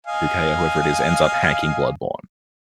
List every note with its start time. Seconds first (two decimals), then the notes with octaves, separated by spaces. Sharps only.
0.07 D#5 F5 G#5